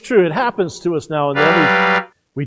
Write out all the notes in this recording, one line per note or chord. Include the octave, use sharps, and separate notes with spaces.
F#3 G3 B4 D5 F5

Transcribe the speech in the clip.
true. It happens to us now and then. We, we